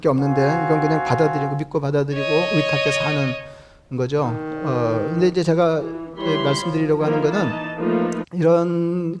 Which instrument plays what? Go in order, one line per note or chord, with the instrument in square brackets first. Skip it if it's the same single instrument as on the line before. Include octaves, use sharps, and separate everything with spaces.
[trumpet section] C4 F#4 F5 G#5
[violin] C#5 D#5
[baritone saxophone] D#3
[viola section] E3
E3 G3 C#5 B5 C6
F3
F3 A#3 D#4 E4 A#4
E3 D#4 A5
F3 A3 A#3 D#4 B4